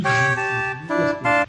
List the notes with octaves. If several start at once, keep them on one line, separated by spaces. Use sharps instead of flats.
G4 C#5 G5
G4 A5
D4 E4
D4 F5 A5 C6